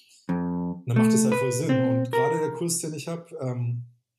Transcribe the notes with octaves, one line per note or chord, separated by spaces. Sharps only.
F2
A3
B4
C4
A#4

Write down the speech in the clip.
Und dann macht es halt voll Sinn. Und gerade der Kurs, den ich habe, ähm,